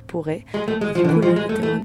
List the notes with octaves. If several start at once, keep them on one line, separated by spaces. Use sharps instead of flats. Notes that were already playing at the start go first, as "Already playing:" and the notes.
G#3
A3
G#3
F3
D3
E3
F3
G#3
A3
A3